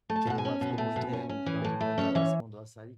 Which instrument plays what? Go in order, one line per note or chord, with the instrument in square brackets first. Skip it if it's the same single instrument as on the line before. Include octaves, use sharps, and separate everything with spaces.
[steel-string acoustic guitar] A3
A5
B2 F#5
G#5
C#4
B2
A3
B2
C#4
C#4
E3
A2
A3
C#4 C#5
E3 C#5